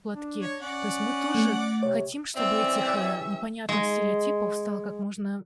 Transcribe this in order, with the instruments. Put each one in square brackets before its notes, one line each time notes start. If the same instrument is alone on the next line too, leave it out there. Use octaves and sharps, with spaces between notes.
[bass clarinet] D4
[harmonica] C#5
[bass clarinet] C#4 [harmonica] D5 F#5
[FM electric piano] A3
[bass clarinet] C3 [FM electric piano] C#5
[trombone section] E3 C#4 G4 [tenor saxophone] C4 [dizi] D5 [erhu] E5
[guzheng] G#3